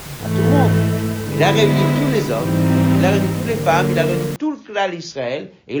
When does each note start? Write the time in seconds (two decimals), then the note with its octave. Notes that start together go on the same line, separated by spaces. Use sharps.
0.17 G#2 E3 A3
1.26 D3 F3 G#3 B3 E4
2.35 G#2 E3 G3 C4 D#4
3.44 D3 F#3 A#3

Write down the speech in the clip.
À tout le monde. Il a réuni tous les hommes, il a réuni toutes les femmes, il a réuni tout le clan d'Israël, et il